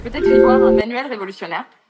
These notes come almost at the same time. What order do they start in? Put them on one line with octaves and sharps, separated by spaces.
F4 G4 A3 C5